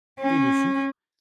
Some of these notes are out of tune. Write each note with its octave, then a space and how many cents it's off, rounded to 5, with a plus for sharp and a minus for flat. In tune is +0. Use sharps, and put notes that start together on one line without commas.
C#4 -25